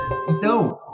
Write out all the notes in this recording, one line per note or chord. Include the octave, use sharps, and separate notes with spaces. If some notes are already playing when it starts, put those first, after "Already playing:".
Already playing: C5
G4 C5
G4 C5
D4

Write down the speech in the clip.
Então,